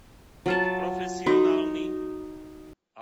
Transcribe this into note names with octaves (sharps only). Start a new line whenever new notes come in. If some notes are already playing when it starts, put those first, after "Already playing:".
F#3 F4 A5
D#4 F#4 A4 C6